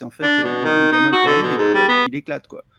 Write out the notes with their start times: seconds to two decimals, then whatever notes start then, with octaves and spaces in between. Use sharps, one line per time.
0.23 D4
0.43 B2
0.64 D#3
0.92 D#4
1.12 F#4
1.26 D3
1.42 B2
1.57 G#2
1.74 G3
1.88 B3